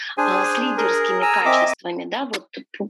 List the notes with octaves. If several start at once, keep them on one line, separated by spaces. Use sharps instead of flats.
D4 G#4 C5 G#5
G#4 A#4
G#5 A#5 E6
C4 D#5 E5 D6